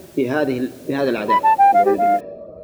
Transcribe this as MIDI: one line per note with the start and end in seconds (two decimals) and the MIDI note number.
1.29 1.38 83
1.43 1.54 81
1.58 1.71 79
1.74 1.84 77
1.85 1.94 67
1.98 2.15 77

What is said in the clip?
بهذه بهذا العذاب. والعياذ بالله.